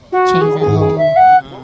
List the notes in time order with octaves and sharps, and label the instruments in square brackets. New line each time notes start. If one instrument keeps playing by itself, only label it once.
[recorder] F#4
G#4
G#4
G#4
E5
F#5